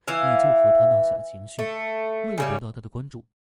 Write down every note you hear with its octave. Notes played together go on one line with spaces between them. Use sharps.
E3 E4 F5
A3
C#3 G3 C#5